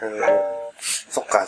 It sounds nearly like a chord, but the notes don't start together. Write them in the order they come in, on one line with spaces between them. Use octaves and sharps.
A#4 G5 A#5 D5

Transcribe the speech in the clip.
うんはいそっか。